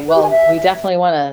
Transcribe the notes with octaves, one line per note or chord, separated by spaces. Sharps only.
B4
G4
G#5
E5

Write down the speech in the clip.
Well, we definitely want